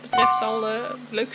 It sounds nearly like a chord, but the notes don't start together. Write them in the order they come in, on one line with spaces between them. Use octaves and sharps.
F#5 C6 D6